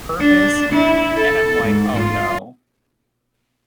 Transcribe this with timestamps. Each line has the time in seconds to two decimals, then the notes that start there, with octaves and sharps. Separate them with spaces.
0.20 D4
0.74 E4
1.17 A4
1.64 G#2
1.97 F4